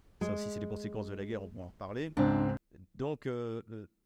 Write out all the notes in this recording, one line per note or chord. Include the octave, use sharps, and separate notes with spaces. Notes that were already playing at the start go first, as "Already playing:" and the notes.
G#3
C#2 G#2 C4 D4